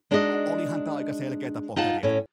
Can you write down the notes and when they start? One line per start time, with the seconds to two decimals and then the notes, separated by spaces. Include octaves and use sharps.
0.11 G#3 D4 D#4 F#4 C#5 D#5
1.76 D#4 F4 F#5 A5
2.03 A2 C#4